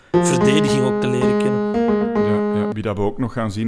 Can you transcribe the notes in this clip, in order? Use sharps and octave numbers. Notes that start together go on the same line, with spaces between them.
F3
G#3
G#3
G#3
A#3
G#3
A#3
G#3